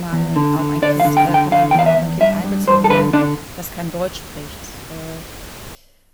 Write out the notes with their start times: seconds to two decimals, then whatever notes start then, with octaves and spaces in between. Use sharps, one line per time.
0.13 E2
0.36 D3
0.59 D3
0.82 D3 D5
1.00 F5
1.05 D3
1.17 G5
1.28 D3
1.34 G5
1.52 D3 F5
1.71 G5
1.74 E2 F5
1.86 E5
1.98 E2
2.20 G2 E5
2.44 G2
2.68 G2 C5
2.84 A4
2.90 D3 B4
3.13 D3 D4